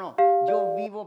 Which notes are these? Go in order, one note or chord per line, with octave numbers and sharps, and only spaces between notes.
G4 F5
D5